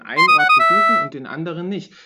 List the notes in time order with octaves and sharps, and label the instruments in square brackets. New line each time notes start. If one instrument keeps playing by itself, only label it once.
[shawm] C6
D#6
F#5
D#6
E5